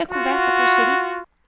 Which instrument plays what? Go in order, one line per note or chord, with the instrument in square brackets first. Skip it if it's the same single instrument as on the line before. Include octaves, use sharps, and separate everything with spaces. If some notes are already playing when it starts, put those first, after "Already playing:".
[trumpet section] F4 F#4